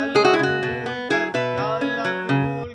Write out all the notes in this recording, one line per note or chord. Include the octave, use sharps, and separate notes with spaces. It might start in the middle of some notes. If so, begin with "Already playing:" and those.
Already playing: C#4
G#3 G#4
F#4
E4
C#3 F#4
B2
B3
F#3 E4 G#4
B2 B4 E5
C#3
C#4
F#3
C#3